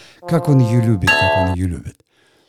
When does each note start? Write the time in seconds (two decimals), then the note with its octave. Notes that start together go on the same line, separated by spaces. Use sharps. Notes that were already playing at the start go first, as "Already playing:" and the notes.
0.24 F3
1.07 D2 E5 A5 G#6 F7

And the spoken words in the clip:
Как он ее любит, как он ее любит.